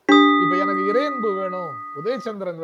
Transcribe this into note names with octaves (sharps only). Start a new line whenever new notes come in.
D4 G4 D#6 B6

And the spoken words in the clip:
இப்ப எனக்கு இறையன்பு வேணும் உதயச்சந்திரன்